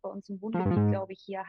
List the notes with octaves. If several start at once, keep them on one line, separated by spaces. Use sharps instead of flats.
F3
F#3
G2
F3
G#2